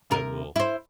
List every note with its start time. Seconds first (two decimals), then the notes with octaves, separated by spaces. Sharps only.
0.11 C3 A#4
0.56 E4 C5